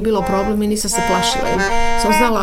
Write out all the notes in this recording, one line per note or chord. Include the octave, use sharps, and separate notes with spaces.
C4
A#3
C4
A#3
G3
A#3
D#4